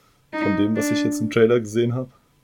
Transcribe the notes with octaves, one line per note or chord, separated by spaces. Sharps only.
D#4
D4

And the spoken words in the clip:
Von dem, was ich jetzt im Trailer gesehen habe.